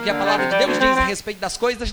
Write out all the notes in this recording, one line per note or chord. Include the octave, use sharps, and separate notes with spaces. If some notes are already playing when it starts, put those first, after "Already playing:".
Already playing: A#3
D3
G3
C3
G3
D2
C4
C4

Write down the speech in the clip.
que a palavra de Deus diz a respeito das coisas